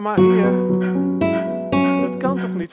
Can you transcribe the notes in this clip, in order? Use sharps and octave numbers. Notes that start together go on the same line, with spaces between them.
F#3 F#4
B3
F#3
C#4
G#3 E4
B3
F#3 C#4
B3
F#3